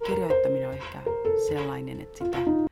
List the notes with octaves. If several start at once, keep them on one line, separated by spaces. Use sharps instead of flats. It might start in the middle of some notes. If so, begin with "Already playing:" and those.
Already playing: A#4
A#4
C5
A#4
A4
F4
F4
D#4